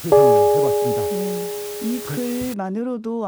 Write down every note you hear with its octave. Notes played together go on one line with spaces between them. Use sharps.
G#4 D5 G#5